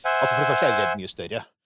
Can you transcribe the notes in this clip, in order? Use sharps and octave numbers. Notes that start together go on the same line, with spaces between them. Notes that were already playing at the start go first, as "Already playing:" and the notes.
C5 E5 F#5 G#5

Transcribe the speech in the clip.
Altså, For det første er web mye større.